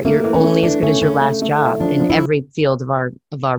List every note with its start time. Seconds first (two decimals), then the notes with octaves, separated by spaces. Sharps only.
0.05 A3 A#3
0.24 E3
0.35 C#4
0.44 A3
0.63 E3 D4
0.82 A3 C#4
1.02 C#3 C#4
1.21 A3
1.42 A3
1.61 E4
1.80 F3 D4
2.00 F3
2.10 E4